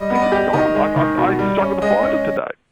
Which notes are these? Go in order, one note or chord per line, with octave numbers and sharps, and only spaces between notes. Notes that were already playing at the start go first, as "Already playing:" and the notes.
Already playing: G3 D#5
B3 D#5
D5
G4
D#3 D#5
G#3
D#3
B2
G3
C#4
G#3 D#5
C#4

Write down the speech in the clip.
think it's gone. I, I, I struggle to find it today.